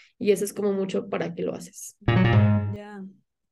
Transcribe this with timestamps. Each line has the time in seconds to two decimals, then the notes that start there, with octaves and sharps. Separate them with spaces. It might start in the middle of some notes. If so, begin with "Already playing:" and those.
2.08 A#2
2.16 F#3
2.24 A#2
2.32 G#2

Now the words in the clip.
Y eso es como mucho para que lo haces. Mm, ya.